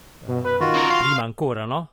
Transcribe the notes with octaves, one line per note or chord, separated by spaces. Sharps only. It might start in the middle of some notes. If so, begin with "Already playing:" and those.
B2
B4
D#3 F4 F#4
C#3 A#4
F5 C6